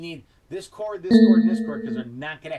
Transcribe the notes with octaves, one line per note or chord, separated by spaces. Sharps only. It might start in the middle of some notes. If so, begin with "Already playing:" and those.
A3 A#3